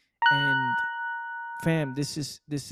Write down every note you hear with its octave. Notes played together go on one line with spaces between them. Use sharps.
A#5 F#6